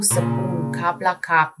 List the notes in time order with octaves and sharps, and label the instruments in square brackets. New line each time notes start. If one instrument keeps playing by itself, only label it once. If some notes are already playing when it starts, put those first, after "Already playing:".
[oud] A#2 C#3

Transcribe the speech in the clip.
să pun cap la cap